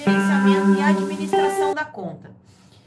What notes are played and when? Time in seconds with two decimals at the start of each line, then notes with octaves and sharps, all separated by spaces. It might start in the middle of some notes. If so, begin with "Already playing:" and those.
0.07 G3
1.33 G4